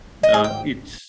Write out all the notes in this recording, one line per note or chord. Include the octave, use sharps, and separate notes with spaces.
D#5
G#4
G5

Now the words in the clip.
uh, it